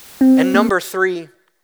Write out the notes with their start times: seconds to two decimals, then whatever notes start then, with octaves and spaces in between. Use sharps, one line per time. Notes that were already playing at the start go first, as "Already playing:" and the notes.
0.21 C4
0.54 A#3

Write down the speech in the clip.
And number three,